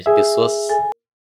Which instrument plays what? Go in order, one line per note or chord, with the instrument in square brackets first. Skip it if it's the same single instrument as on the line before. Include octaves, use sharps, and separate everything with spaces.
[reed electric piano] G#4 E5
[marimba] A4 G#5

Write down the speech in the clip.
De pessoas